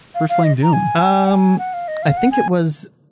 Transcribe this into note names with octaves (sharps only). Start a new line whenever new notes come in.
F5
F5
D#5
A#5
G#5
F#5
G#5
F#5
F5
D#5
F5
F#5
G#5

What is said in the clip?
first playing Doom? Um, I think it was